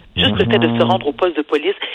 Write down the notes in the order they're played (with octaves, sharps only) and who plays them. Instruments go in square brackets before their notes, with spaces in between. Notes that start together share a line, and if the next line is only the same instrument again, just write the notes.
[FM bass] F2
G#2
F#2
A#2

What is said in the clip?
juste le fait de se rendre au poste de police.